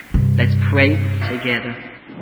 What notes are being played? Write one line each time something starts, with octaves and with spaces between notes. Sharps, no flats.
G2 C3